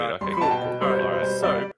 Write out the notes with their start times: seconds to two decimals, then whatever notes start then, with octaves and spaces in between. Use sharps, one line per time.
0.21 G3 C6
0.34 B5
0.41 B2 A5
0.51 G5
0.62 B2
0.81 G3 C5
1.02 B2
1.12 C5
1.23 G3
1.42 G3 D5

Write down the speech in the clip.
All right, okay, cool. cool, cool, cool. All All right, right. so- all right.